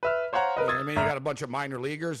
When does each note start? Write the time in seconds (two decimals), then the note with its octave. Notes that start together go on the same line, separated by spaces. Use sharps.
0.03 B4 E5 F6
0.33 C5 C#5 F5 F#5 A#5
0.57 A#4 B4 D#5
0.68 D#6 E6 G#6 A6
0.96 G#1 E5 A#5 F6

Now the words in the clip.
You know, I mean, you got a bunch of minor leaguers.